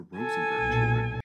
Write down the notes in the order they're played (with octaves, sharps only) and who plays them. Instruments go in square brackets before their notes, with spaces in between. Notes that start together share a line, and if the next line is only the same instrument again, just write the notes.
[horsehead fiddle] A4 G#5
[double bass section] B1 A#2